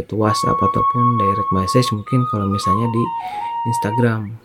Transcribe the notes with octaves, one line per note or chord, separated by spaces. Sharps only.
C6
C#6
D#6
D#6
C#6
C6
A#5
C6
A#5
F#5
G#5
A#5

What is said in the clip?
itu WhatsApp ataupun direct message mungkin kalau misalnya di Instagram.